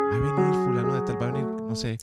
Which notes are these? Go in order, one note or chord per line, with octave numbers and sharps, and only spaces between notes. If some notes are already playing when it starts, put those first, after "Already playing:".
Already playing: C#4 G#4
F#3
G#4
A3